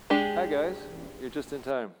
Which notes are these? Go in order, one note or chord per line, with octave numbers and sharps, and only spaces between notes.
G#3 D4 G4 G#4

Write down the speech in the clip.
Hi guys, you're just in time.